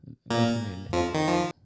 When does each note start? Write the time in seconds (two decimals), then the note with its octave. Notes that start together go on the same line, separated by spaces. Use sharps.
0.30 A#2 A#3
0.93 F2 F3
1.15 D#3
1.28 F3